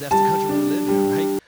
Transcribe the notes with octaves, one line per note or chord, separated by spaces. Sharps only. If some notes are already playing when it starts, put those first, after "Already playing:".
G3 A5
D4
G3